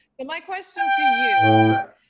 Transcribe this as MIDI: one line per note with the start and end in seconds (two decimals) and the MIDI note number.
0.79 1.80 79
1.39 1.71 45